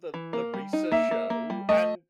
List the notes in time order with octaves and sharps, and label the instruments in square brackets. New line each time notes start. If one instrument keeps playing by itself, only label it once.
[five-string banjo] E3
A#3
G3
D#4
[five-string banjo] A#3 [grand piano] E5
[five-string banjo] A#3
A#3
G3
[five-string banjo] A3 [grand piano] D#5